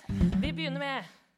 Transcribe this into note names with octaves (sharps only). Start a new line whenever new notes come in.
G2
F3
F#3
E3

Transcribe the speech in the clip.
Vi begynner med